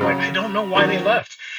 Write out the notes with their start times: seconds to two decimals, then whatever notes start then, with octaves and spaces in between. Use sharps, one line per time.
0.01 C#3 F#3 C#4
0.75 D#3 F#3 C#4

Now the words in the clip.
like, I don't know why they left,